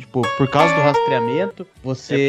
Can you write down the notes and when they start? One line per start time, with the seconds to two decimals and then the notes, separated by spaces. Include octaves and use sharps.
0.23 C#5
0.59 C#4 D4
0.94 A#4